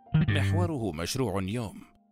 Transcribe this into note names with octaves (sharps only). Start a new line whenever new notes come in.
D#3
F#3
G2